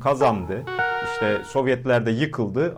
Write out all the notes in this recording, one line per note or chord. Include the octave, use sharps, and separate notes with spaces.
A4 G#5 A#5
F#4
A#4 F#5